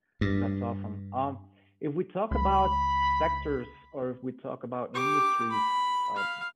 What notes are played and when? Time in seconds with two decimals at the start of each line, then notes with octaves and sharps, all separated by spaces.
0.21 G2
2.31 C#2 B5
4.94 G4 D6
5.51 B5
6.16 F5